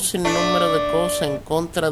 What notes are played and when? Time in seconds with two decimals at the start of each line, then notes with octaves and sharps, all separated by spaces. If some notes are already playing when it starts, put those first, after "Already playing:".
0.25 A3 D4